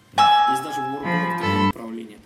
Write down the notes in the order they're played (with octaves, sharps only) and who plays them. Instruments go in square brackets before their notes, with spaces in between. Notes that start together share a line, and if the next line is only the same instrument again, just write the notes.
[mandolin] G#5 E6
[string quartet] F3 B5
G2 A4 B5